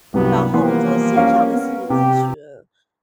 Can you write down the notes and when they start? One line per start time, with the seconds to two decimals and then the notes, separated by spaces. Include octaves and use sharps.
0.14 C2 G2 C3 F#3 B3
0.54 E3 F3 G3 A#3 B3 C6
1.16 C#4 A#4 F5
1.54 B3
1.90 C3 G4